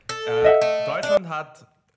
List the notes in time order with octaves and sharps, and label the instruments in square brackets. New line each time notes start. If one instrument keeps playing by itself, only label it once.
[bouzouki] A4
[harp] D#5 E5 F#5
[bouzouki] A3
D4